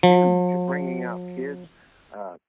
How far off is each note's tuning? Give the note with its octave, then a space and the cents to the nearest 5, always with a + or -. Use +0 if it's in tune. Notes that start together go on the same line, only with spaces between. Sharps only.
F3 +45